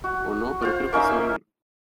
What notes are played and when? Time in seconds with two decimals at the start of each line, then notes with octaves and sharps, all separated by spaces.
0.04 F#4
0.62 F4 C5
0.93 A#3 C#4 D#4 E5